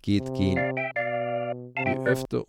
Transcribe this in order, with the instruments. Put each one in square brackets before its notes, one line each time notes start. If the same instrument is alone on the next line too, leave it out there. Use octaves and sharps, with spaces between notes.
[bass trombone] C3
[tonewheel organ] D5 F5
E5 G5
[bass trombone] B2 [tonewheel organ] D5 F5
[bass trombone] C3 [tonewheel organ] F5 A5
[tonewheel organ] E5 G5
B4 D5